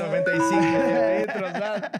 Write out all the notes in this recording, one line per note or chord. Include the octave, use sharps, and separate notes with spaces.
C#5
F#6
E4
B5
E4 G#5
C#5
C#5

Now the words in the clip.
95, ele é bem entrosado.